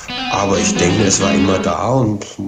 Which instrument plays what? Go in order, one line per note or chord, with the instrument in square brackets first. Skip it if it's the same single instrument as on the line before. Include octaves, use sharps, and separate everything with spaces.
[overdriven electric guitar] B3
C4
B3
[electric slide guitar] F#3 G#3 [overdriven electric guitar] C4
[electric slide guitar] E3 F#3 [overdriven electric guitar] B3
[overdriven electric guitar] C4
C#4
[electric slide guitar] F#3 G#3 [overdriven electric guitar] C#4
[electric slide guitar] G3 A3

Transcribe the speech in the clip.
Aber ich denke mir, es war immer da und